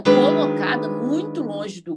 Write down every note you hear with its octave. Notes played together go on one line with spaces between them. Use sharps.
D#3 F3 F#3 G#3 D4 B4